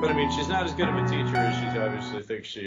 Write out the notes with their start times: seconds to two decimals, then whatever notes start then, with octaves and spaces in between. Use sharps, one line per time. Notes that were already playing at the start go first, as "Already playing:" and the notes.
Already playing: E1 E2 C#3 E3 B5
0.09 A5
0.81 B1 B2 F#3
1.35 F#5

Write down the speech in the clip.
But I mean, she's not as good of a teacher as she obviously thinks she